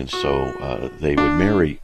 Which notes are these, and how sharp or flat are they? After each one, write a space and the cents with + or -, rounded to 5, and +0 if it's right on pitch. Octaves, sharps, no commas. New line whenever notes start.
F#4 -20
D4 +5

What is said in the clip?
And so uh, they would marry.